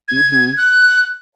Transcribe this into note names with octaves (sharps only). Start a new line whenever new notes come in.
G#6
F#6